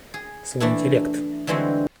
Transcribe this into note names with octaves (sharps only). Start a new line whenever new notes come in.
G#4
E3 A3 D4 E4
D3 E3 G3 G#3 C4 F#4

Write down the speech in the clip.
свой интеллект.